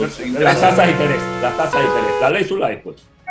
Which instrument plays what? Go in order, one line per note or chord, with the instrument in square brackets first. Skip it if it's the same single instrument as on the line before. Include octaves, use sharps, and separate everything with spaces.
[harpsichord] B2 F#3 [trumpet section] F4 A4
[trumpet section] G#4 [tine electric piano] B4 [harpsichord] C5